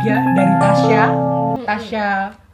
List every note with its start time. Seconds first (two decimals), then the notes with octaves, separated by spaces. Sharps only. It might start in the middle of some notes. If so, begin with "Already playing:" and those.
Already playing: C3 G#5
0.09 C4
0.15 A5
0.26 C4 G#5
0.38 F5
0.43 E3
0.61 C3 D5
0.78 C4
0.84 A4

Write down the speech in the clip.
ya dari Tasya, Tasya